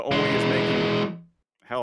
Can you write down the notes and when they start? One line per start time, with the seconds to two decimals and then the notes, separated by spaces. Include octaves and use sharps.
0.12 E3 G#3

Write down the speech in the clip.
only is making, hell,